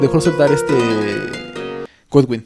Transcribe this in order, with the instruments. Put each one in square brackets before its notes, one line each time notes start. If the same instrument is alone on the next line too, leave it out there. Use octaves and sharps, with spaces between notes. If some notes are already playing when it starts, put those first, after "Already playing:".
Already playing: [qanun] F3 A#3 C#5
B4
A#4
F3 B3 B4
D#5
G#5
G#5
F#5
F5
C#3 F#3 A#3 D#5